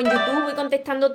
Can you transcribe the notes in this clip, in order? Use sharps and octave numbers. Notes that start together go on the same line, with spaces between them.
E4
G5
D5